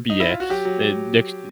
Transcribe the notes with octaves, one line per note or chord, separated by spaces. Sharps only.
D#4
E4
F4
F#4
F#3 G4
F#3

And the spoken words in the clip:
Puis de-